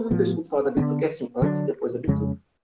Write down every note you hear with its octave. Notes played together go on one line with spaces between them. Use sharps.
A2 F3 B3
D3 F#3 B3 D4
D3 F#3 B3 D4
F2 C#3 G#3 C#4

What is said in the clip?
mundo que eu escuto falar da bituca é assim, antes e depois da bituca,